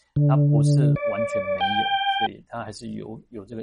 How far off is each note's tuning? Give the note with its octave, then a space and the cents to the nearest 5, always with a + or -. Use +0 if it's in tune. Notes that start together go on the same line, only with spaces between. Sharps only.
D3 -20
D5 -30
G5 +15